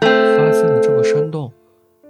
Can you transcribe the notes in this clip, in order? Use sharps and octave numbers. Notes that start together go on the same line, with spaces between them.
A3 C4